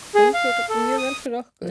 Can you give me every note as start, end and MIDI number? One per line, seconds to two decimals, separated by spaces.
0.15 0.28 68
0.34 0.65 77
0.70 0.96 69
0.98 1.16 87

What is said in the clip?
fyrir okkur.